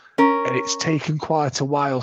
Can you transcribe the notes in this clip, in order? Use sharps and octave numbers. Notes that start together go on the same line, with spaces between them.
C#4 A#4